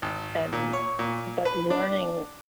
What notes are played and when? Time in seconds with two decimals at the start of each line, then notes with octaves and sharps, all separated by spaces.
0.02 G#1
0.53 A#2
0.73 C#5
0.99 A#2
1.45 B4
1.70 D4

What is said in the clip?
And but learning